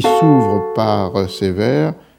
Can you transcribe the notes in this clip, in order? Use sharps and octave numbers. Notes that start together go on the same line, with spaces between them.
F#4 A4 F5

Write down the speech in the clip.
s'ouvre par ces vers